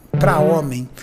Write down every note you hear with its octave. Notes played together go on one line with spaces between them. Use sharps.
D3
C#3
F#3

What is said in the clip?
para homem,